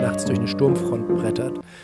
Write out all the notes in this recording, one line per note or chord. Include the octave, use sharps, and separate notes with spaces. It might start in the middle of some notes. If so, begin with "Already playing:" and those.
Already playing: G2 C#5 D#5
G2
F3
F3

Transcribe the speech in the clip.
nachts durch eine Sturmfront brettert.